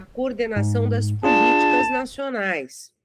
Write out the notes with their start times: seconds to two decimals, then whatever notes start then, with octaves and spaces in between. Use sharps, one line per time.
0.56 G#2
1.23 D4 F4 G#4 A5